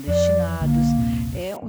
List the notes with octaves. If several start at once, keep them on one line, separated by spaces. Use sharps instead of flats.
F2 D5
B1 D3 A#3
D#1 A#1 C3